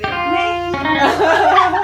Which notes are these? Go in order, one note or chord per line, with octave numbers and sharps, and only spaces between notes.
G4
F4
C#4
D#4
C#4